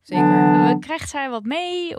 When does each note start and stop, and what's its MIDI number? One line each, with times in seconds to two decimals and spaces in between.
0.12 0.75 50
0.12 0.75 52
0.12 0.75 54
0.12 0.75 59
0.12 0.75 62